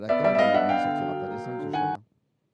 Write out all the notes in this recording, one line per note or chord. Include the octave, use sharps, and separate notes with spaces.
B3 D5 E5
G3 D5 E5
E5
B3 D#5 F5
D4 E5 F#5
B3 F5 G5
D3
F#3
F#3
A#3
F#3
D3
D#3 F#5 G#5